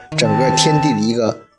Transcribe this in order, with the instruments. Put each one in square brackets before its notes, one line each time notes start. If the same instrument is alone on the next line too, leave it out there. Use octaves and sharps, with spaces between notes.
[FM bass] D#3
[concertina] C4 A5